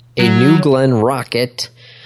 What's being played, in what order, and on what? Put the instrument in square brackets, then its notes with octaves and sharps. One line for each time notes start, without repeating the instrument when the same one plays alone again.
[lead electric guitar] F#3